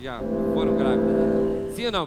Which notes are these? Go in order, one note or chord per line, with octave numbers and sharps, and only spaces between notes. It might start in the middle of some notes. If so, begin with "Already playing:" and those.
G2 C3 E3 G#3 A3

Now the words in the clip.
já foram grávidas aí. Sim ou não?